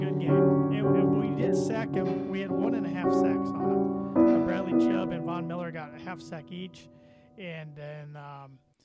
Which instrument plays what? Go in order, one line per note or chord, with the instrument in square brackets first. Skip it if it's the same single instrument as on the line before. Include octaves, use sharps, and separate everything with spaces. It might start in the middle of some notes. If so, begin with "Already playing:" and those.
Already playing: [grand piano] D3 F#3 C#4 G4
D3 F#3 C#4 G4
D3 F#3 C#4 G4
D3 F#3 C#4 G4
G3 C#4 F#4
G3 C#4 F#4
G3 C#4 F#4
G3 C#4 F#4
B3 E4 B4 D5
B3 E4 B4 D5